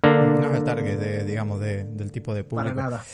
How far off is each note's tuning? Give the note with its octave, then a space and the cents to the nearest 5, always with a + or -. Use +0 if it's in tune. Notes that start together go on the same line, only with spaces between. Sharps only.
D3 +0 A#3 +0 D4 +20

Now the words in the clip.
Mm, no es el target, de, digamos, de, del tipo de público. Para nada.